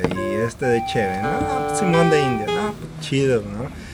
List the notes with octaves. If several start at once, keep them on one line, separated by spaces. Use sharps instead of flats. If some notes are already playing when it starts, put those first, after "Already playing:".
F4 C#5
G5
D3
G4
G#4